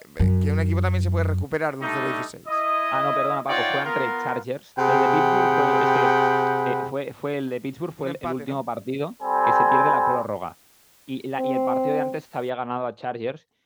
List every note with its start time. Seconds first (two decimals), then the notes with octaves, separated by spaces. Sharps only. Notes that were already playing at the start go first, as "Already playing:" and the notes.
0.20 F#2
1.81 G3 A3 D4 D#4
2.47 E4 D#5 D#6
3.48 D#4 F4 C#5 D5 F#5 G5
3.84 B3 F4 A#4
4.78 C3 G#4 F#5 G5 B5
9.22 G3 C4 A4 G#5 B5
11.38 C4